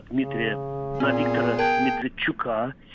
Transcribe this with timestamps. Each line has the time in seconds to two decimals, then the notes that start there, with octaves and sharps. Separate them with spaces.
0.14 C#3
1.00 A#2 B3 C4 G#4
1.59 A#4 G5 A5 G#6